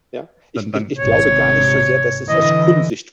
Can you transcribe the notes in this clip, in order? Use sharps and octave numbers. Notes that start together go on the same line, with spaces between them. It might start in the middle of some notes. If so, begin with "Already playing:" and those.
G#1 C3 C#5
D3 E3 D#5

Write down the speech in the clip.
ja. Ich, dann, dann ich, ich glaube gar nicht so sehr, dass es aus Kundensicht